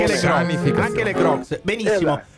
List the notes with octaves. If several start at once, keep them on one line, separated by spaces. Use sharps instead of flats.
F3 C5
D#3 A3 G#4 A#4
F2 D#3 F#3 G#3 C4 G#4 D6